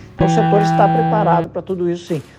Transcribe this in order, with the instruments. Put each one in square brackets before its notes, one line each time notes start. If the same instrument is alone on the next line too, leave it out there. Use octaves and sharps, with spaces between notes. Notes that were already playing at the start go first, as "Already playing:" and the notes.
[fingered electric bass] E3 [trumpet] G5